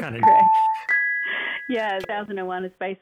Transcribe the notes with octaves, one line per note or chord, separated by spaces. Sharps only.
A5
G#6 B6